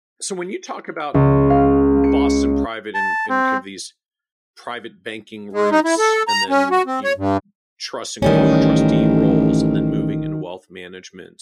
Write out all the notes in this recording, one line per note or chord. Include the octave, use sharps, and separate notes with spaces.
C#2
F5
C#7
A5
C4
G#3
D#4
E4
A4
A#5
C#4
F#4
C4
C#5
G2
A1 D#3 G3 C#4